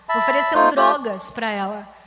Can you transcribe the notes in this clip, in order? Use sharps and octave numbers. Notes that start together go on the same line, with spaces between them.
E5 A5 B5
A3 D#4 F4 C5
A3 F4 G4